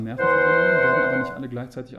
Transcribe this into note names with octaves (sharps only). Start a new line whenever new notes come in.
E2 E3 C5 F#5 C6